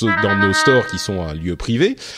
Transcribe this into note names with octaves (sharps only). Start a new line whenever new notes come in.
E4
D#4
D#4
D#4
D#4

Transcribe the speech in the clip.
dans nos stores qui sont un lieu privé.